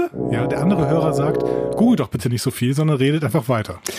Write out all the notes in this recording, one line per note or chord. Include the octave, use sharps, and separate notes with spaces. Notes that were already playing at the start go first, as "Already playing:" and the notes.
B1 C#3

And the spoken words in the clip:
Hörer, ja, der andere Hörer sagt, google doch bitte nicht so viel, sondern redet einfach weiter.